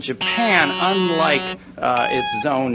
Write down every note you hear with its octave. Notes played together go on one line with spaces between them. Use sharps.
F#3
G#5